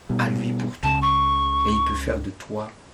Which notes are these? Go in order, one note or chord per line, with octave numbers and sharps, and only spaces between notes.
B2 G3
C#2 C#3 A5
C#6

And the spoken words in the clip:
à lui pour toi. Et il peut faire de toi